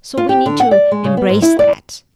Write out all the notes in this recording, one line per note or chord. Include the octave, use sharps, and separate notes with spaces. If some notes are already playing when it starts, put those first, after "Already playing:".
F4
G4
D3
F#5
D5
G#3
C#3
B3
G#2
E4
D5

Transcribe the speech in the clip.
So we need to embrace that.